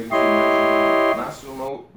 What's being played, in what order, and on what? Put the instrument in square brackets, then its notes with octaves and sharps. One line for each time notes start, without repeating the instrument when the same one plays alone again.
[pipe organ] E4 G4 C#5 D#5 C6